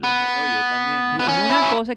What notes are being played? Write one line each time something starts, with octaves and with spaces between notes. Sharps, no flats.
B3
B3
C#4
E4
C#4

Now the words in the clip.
los Rexos. No, yo también. Y- Una, Es una cosa